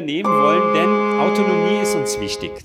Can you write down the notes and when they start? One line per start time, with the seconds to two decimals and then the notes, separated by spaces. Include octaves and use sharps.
0.24 G#3 C5 D6